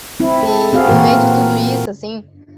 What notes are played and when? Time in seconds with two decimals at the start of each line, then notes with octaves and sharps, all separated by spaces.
0.20 C4 E4
0.43 A4
0.73 C4 F#4 G#4 F5
0.88 A#2 E3 A#3 F#4 A#4